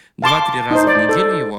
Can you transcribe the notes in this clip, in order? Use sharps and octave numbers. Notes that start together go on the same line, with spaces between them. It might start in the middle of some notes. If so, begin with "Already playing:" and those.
F5 A5 C6 D6
D#4 C5
D5
A4